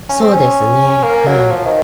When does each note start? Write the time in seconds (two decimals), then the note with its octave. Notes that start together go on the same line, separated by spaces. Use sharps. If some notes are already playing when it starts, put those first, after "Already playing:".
0.09 C#4
0.21 C4
0.34 C#4
1.03 A#3
1.27 F#3
1.51 F3
1.66 D#3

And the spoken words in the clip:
そうですね。はい、